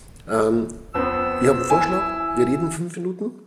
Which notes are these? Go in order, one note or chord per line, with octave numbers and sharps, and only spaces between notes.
F2 B3 C4 E6
E4 G#5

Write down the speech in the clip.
ähm, ich habe einen Vorschlag, wir reden fünf Minuten